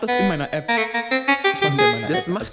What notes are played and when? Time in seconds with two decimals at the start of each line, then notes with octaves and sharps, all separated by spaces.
0.08 B3
0.69 A#3
0.77 A3
0.94 A#3
1.11 C4
1.28 C#4
1.44 G4
1.62 G4
1.78 G#4
2.14 F#4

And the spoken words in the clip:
das in meiner App. Ich mache es ja in meiner Das App. macht's